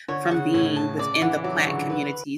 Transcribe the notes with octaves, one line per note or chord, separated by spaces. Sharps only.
D3 C#5
C#3 F#5
A2 C#5
A5
C#3 D5
E3 F#5
F#3 D5
D3
C#3 C#6
D3
B4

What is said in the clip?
from being within the plant community.